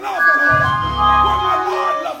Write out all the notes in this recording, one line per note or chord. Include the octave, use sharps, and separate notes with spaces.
D6 F#6 G#6
C6
G#5 D6 D#6
F#4 G#5 D#6
C#5 D#5 D6